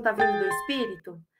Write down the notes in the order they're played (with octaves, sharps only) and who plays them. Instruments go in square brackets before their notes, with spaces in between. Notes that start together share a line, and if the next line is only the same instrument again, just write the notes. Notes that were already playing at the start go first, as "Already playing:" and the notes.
[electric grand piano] G#4 G5 A6
C6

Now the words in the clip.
está vindo do espírito,